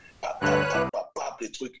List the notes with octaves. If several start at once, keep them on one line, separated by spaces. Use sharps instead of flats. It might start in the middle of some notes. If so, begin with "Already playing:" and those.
D2 G2 D3 B4 C#5 F#6
F6 D#7
C2 E4 D6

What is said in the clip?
pap, pap, pap, pap, pap, les trucs.